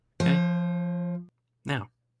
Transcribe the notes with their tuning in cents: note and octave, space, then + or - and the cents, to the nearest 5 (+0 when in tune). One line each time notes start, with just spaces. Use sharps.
F3 -15 C5 +40